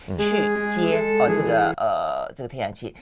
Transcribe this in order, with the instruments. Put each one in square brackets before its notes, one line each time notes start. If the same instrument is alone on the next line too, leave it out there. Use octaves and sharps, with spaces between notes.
[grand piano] G#3 [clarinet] G#4
[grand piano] G#3
[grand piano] G#3 [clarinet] A4
[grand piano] E3 [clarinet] G#4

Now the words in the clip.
去接哦这个呃这个天然气。